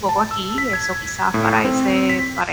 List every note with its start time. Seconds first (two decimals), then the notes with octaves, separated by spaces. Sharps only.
0.09 A5
0.31 E6
0.58 B6
0.73 G#6
1.34 A2
1.64 C4
2.09 B6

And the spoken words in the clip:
poco aquí, eso quizás para ese, para